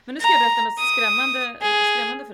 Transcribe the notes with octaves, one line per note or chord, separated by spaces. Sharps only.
A#5
D#6
G#4